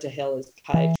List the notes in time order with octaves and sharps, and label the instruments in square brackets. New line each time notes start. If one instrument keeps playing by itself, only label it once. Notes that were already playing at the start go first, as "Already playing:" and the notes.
[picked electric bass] E3